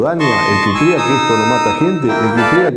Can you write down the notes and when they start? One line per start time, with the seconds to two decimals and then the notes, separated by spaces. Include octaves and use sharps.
0.20 D#5 A5 C6 C#6
0.75 G#5 E6
0.97 D#4 D#6 E6
2.08 A#3 E4 G5
2.37 A4 B4 D5 F5 A5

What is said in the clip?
daña, el que crea que esto no mata gente, el que crea